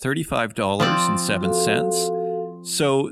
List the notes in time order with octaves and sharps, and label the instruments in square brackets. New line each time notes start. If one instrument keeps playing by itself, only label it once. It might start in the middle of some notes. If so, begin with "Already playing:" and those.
[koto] F3 C4 D5
[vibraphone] F#4 A4 F5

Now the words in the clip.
$35.07. So